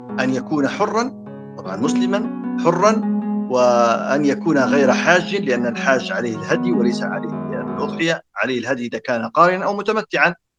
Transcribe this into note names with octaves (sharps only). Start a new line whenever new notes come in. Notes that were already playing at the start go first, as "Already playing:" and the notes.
Already playing: B2
G#2
C#3
F#3
B3
C#4
B3
G#3
G#3
G#3
G#3
B3
G#3
F#3
F#3
D#3
B3
G#3
G#3
D#3
F#2
B2
G#2
F#2
G#2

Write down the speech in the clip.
أن يكون حرا طبعا مسلما حرا وأن يكون غير حاج لأن الحاج عليه الهدي وليس عليه الأضحية عليه الهدي إذا كان قارنا أو متمتعا.